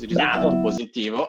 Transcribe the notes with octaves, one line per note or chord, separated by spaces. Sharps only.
F#5
F#3 B3 E4 E5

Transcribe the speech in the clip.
risultato Bravo. positivo